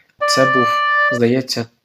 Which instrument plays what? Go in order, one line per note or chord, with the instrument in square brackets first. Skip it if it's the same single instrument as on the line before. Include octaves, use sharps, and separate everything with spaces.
[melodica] D5